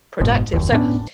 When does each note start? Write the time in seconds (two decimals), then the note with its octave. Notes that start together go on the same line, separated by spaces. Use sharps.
0.21 F#1 G#2 B2
0.54 F#1 D#2
0.72 A2 B3 C#4 D4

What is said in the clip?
productive. So